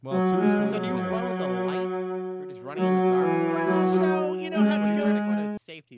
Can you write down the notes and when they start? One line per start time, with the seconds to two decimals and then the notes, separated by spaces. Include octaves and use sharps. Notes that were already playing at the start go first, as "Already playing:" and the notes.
0.11 F#3
0.40 G#3
0.70 F#3
2.76 F#3
3.20 E3
3.65 F#3
4.53 G#3
4.98 G#3